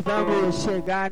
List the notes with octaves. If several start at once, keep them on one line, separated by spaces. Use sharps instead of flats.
C#4
F3
E3